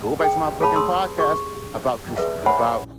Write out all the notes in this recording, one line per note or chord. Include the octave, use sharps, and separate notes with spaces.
G#4 G5
G#4 C#5 F5 A5 B5
G#4 C6 D#6 E6
F#4 G#4 C#6
G#4 B4 D5 E5 F5
C5 C#5 E5 F#5 G#5 B5